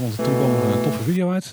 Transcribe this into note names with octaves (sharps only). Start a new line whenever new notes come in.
B2 E3 A3